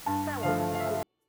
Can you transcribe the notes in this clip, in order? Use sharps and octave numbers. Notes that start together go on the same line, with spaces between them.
G2 A5
D3 F3 A3 F5
F5
E5